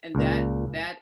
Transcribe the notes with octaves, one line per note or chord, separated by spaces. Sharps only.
C#2 A#2